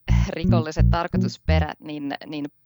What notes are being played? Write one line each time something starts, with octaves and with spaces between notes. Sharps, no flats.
A#1
A#2 F#3
A#1
A#2 F#3
E2